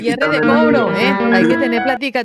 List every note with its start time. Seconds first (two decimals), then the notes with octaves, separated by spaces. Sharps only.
0.22 F6
0.43 A#3
0.56 A#4
0.87 G3
1.02 G3
1.20 A#3
1.32 G#6
1.50 E4
1.77 F#5